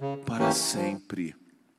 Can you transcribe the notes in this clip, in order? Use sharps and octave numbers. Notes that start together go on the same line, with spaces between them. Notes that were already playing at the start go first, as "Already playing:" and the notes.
C#3
E3 A#3 C#4 G4
F3